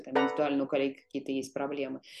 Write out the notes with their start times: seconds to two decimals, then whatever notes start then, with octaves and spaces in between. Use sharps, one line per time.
0.15 A4 B4 D5 F#5 A#5 B5